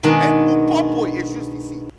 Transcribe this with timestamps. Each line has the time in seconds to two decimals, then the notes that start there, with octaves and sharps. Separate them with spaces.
0.03 B2 D#3 G#3 B3 D4